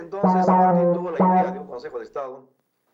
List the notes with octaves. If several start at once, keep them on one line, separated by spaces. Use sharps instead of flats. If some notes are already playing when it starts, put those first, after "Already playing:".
F#3
F#3
F3
F#3